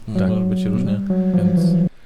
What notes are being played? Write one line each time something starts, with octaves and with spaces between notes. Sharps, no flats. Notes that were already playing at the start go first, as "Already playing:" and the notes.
F#3
G3
F#3
F3
E3